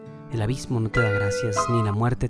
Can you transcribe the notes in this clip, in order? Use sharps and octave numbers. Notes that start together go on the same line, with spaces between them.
B4 F6 B6
E5 C6 D#6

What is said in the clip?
El abismo no te da gracias, ni la muerte